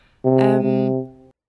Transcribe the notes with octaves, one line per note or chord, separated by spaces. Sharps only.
C3
C3